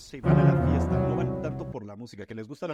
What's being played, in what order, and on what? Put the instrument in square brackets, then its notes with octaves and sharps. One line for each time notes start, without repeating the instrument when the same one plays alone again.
[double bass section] D2 C#3 F3
E2 B2
C2 F#3